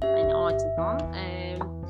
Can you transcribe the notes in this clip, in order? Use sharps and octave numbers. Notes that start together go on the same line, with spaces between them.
C#4 G4 E5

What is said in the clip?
hani o açıdan Ee,